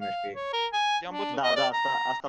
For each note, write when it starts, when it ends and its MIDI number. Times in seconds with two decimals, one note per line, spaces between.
0.01 0.27 77
0.34 0.50 73
0.53 0.67 70
0.73 0.98 80
1.08 1.34 62
1.43 1.55 75
1.56 1.67 74
1.73 2.18 82